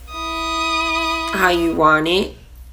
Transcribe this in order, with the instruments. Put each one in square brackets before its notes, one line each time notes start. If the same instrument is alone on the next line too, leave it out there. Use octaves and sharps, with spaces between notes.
[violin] E4 D#6